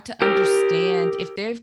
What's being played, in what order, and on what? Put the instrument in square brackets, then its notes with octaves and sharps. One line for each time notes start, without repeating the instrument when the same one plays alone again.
[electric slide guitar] G4 A#4